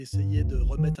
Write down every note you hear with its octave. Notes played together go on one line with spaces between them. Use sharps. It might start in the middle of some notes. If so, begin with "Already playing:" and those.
G2
D2
G1
D#3